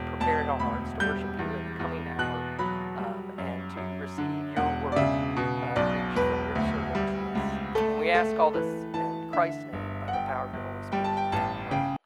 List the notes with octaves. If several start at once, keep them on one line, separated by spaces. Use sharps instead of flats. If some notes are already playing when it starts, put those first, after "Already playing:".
Already playing: E1
E1 A5
D2 B5
G3 G6
E2
E2
B2 F#6
F#3 B5
G3
F#2
F#2
D3
E1 F#5
D5
C#3 E5
B2
B1 D5
E1 B4
D2
G3
C#2
A3 A4
A3 A4
E3 B4
E3 A5
D3 E5
G1
F#5
G1 G5
G1
G3 G5
A5
G5
A1 A5
C#3 G5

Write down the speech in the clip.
preparing our hearts to worship you in the coming hour um, and to receive your word uh, preached from your servant to us. And we ask all this in Christ's name by the power of your Holy Spirit. Amen.